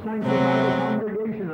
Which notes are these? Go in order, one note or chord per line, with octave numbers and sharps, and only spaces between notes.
C3 F#3 B3 C4